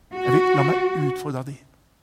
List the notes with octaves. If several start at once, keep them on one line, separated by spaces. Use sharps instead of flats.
F#4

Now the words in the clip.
Jeg vil la meg utfordre av de.